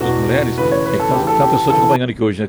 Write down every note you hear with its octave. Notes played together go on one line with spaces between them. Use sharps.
E2 B2 F#4
D2 C#3 E3 B4
C#5
B4
A4
D2 C#3 E3 G4
A4
G4
C#3 E3 A4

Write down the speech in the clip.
duas mulheres, é que tem, tem uma pessoa te acompanhando aqui hoje, né?